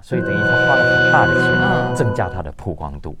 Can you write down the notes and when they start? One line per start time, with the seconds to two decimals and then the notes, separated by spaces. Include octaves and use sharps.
0.12 B2 E3 F#3 C5 F#6
1.56 B4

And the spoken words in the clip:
所以等于他花了很大的钱，增加他的曝光度。